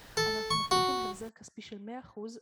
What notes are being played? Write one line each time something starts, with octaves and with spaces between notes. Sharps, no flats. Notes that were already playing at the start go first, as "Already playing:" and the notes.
A4
C#6
F#4